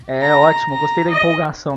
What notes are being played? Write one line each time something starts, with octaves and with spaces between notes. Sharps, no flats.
A#5
A#5
D#5